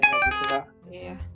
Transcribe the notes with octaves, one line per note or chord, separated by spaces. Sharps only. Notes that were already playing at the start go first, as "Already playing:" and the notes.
G#5
D5
G5
G#4